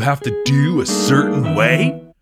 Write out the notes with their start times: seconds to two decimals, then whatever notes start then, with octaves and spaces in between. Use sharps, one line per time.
0.22 G#4
0.45 B3
0.88 G3 A3 A#3 D4 D#4 G#4
1.43 D#3 E3 B3 E5 G5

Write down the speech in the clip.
have to do a certain way.